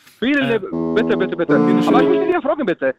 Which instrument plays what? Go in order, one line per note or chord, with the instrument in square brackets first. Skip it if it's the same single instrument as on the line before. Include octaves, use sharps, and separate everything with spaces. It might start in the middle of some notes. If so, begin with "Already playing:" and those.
[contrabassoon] E2
[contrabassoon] D3 [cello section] F3 A#3
[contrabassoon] C#3 [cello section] E4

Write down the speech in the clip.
Vielen Äh, bitte, bitte, bitte. Aber ich möchte dir fragen, bitte.